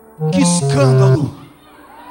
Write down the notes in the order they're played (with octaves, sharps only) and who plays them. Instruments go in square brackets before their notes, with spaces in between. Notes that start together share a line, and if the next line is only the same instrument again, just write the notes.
[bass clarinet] D#3
F#3
F3
C#3
C3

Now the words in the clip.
Que escândalo!